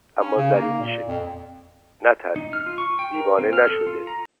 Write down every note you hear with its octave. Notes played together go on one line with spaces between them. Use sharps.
C#4
C#3
A#3
A#2
F2
D#4
F6
F4
C#6
G5
A#4
C4
F6
A4
F4
A#5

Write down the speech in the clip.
اما زری میشنید. نترسید دیوانه نشده